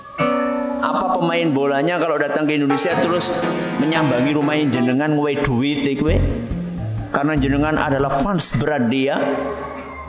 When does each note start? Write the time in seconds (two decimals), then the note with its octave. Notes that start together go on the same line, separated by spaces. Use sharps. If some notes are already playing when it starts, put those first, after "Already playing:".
0.18 B3 C#4 D5 E6 C#7
2.70 A4 A#4 G5 G#5 C#6 E6
2.91 G1 B2 A3 F#5 A#5 D#6
3.42 D#3 F3 G#3 B3 D#4 E4
3.95 D2 E3 D#4 B4 D#5 A5
4.41 C3 E3
4.75 E4 G4
6.08 F1
6.30 A#2
6.51 F3
6.77 A2
6.98 D4
7.37 A#1
7.77 F#1
7.99 D3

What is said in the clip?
Apa pemain bolanya kalau datang ke Indonesia terus menyambangi rumahnya jenengan ngewe duit ikwe? Karena jenengan adalah fans berat dia